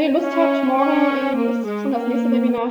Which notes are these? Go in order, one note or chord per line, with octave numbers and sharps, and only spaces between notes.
C#4
C#4
A#3
G#3
A#3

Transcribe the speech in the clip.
ihr Lust habt, morgen ähm, ist schon das nächste Webinar,